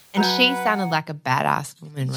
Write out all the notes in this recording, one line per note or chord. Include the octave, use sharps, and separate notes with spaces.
F#3 F#4 B4 F#5 G#5 A#5 G6